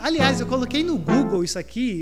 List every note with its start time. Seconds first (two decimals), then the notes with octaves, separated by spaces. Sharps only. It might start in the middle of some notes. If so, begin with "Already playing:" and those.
0.18 G#2 F3 G#3 B3
1.08 E3 A3 C4 F4 A4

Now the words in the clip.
Aliás, eu coloquei no Google isso aqui.